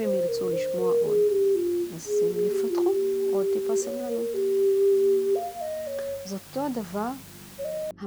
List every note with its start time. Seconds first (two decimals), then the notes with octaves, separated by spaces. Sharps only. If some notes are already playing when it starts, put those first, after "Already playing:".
0.03 C5
0.28 A#4
0.53 C5
0.78 A#4
1.05 G#4
1.30 G4
1.55 F4
2.06 G#4
2.31 G#4
2.51 G4
2.70 F4
2.88 G4
3.84 C#5
4.09 A#4
4.34 G4
5.35 F5
5.61 D#5
5.87 C#5
7.59 C#5
7.65 D#5